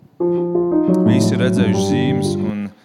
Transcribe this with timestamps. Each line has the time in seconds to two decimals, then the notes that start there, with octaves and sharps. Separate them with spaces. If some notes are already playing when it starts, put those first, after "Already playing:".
0.20 F3
0.38 F3
0.55 F4
0.71 D#4
0.88 F#3
1.06 A2
1.22 F#3
1.40 F#3
1.56 G2
1.74 G3
1.90 D3
2.08 G2
2.25 F4